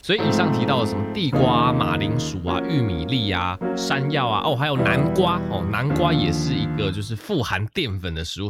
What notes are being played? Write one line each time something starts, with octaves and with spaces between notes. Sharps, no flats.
G#2 F3 A3 C4
D#2 C#3 F3 A#3 D#4
F3 A#3 C#4 F#4
F#3 A#3 C#4 F#4
E2 B2 G3 B3 E4
D#2 D3 F3